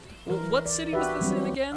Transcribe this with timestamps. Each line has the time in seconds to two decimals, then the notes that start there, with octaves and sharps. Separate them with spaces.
0.30 E3 A#4
0.66 D5
0.93 D4 F#4 G4 B4 E5
1.20 E3 F#3 G3 C4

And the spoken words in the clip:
Well, what city was this in again?